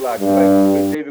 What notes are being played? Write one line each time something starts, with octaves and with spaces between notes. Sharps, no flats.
G2